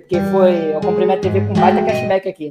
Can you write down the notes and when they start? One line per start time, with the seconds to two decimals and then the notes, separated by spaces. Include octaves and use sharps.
0.13 G3
0.82 G#3
1.23 G#2
1.55 G#3 A3 F#4 E5 G5
1.89 B2 D#5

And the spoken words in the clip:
Porque foi. Eu comprei minha TV com baita cashback aqui.